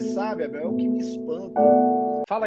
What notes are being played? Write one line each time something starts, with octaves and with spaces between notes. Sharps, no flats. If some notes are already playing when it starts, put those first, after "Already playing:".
Already playing: B2 A3
A3
B2
B2 A3 D5 F#5